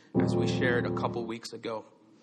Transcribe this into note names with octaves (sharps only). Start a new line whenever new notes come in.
D#1 F2